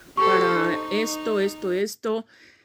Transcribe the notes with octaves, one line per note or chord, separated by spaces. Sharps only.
G4 A4 C5 C#6
D#4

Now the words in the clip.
para esto, esto, esto.